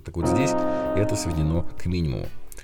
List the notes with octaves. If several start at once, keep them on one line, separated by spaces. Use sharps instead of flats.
B1 C4 D#4 F4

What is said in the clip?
Так вот здесь это сведено к минимуму.